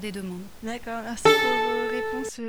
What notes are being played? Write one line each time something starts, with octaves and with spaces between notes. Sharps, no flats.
A4